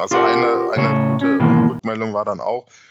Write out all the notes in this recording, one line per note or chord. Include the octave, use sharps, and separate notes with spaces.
F4 G4 A#4 E5 F#5
A2 C#3 C#5
C#4
G#2 B2 D#3 E3 G#3 A#3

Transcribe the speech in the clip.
Also eine, eine gute Rückmeldung war dann auch,